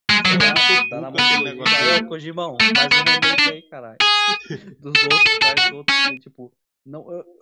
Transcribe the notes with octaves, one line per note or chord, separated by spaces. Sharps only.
G#3
F#3
G#3
B3
B3
A3
A3
B3
B3
B3
C#4
D4
G#4
A4
G#4
A4
A4
F#4
C#4